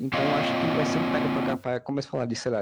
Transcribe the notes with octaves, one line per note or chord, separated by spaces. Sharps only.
A#3 C4 F4 C#5 D#5 F5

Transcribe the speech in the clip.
Então acho que vai ser um pega pra capar, começa a falar de, sei lá,